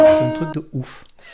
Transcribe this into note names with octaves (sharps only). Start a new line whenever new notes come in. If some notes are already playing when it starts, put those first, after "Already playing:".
Already playing: D#4